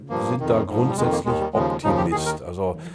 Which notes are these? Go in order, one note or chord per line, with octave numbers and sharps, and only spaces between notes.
G2 F3 A#3
F2 D#3
G#2 F3
G3
F2 D#3 G#3
A#3
D#2 D#3 G#3
G3
D#2 C#3 F3 G#3
G#3
D#2 C#3 F3 D#4
G4
D#2 D#3 G#4
A#4